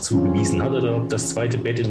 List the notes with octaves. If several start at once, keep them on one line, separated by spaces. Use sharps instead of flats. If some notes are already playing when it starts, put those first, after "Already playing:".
C#3 E3 C4 C#4 F4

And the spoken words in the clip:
zugewiesen hat oder ob das zweite Bett in